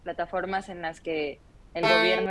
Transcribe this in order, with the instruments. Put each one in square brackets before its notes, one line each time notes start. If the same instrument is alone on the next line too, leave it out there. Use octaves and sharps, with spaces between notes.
[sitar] A3